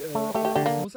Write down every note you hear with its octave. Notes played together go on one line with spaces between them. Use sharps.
A3
A3 G4
G4
D3 G4
A#3